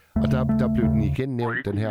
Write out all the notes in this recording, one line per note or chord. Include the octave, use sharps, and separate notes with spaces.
D#2 C#3 A3
A3
D#2 C#3 A3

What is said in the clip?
Og der, der blev den igen nævnt, den her...